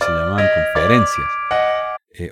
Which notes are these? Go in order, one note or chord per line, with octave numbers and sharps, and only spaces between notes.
D5 F6
D#5 G#6 B6 D7 F7
D5 D6
G#6 D7
D#5 F#5 G#5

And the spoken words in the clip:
se llamaban conferencias, eh,